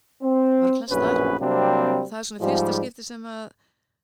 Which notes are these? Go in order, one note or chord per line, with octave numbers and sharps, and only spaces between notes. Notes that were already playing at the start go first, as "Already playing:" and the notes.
C4
A#1 F#2 A2 B3 C#4 B4
C3 F#3 G3 A#3 C4 D4
G#2 F3 G3